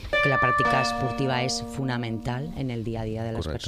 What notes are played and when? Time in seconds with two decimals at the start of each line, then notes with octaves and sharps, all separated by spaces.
0.13 D5
0.65 A#3